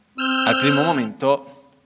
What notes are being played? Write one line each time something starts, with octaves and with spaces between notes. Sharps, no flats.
C4 E6 F6 G6